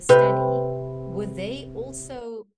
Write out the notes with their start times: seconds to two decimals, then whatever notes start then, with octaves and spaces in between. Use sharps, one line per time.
0.09 C3 G4 B4